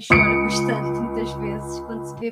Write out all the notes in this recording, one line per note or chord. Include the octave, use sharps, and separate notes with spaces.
C#2 D#6 C#7 D7